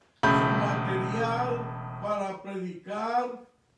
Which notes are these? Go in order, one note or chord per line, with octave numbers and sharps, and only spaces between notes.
E1 C#3 A3 B5 G6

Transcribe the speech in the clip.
su material para predicar